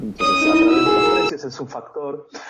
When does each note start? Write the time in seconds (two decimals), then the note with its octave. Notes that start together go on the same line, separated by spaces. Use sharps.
0.21 C#4 D#6
0.41 D#4
0.45 E4
0.69 F#4 E6
0.85 G#4
1.01 A#4